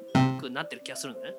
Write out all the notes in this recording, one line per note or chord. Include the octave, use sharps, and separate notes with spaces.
C3